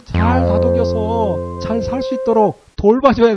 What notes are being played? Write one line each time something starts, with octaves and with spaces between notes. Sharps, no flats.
F2 C5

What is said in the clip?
잘 다독여서 잘살수 있도록 돌봐줘야